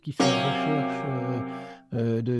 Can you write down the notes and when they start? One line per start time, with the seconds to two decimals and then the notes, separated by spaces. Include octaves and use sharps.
0.20 C3 F#3 A#3 C#4 A#4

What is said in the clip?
qui sont en recherche euh, euh, de